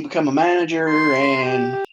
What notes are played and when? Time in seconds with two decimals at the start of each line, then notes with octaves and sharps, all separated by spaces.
0.89 C6
1.43 G4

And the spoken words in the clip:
become a manager and